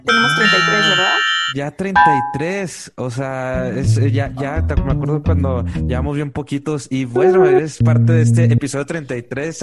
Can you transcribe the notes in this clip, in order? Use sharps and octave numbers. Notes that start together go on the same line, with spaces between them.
E6 F6 G6 D7
A6 A#6 F7
F#7 G7
G7
G#5 B5 G6 A6
F#3
A2
C4
E2
F#3
D3
F2
D#2
F#4
A#2